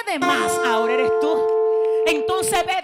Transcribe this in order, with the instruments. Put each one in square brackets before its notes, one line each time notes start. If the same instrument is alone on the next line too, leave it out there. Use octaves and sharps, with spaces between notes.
[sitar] F4 [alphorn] A4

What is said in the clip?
de más ahora eres tú. Entonces ve,